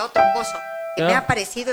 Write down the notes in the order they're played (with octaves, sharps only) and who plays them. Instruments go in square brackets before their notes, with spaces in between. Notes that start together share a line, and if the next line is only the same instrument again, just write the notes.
[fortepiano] E5 G5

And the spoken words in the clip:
otro pozo, que me ha parecido